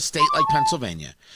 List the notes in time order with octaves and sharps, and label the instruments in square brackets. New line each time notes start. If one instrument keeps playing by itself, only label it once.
[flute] C6
D6
C#6
A5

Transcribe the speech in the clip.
state like Pennsylvania